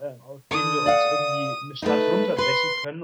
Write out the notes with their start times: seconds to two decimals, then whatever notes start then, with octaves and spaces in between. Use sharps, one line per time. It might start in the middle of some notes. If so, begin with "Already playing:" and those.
0.51 D3 D#6
0.86 D5 F5 F#5
1.82 A3 D#4 B4
2.38 B4 C6